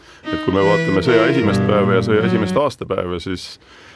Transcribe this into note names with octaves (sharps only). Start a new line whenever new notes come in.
D#4
E3 B4
E4 F4 A#4
G2 B2
A#2
F#3